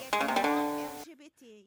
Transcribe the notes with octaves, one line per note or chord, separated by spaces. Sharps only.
G#3
C#3
C3
G3
D3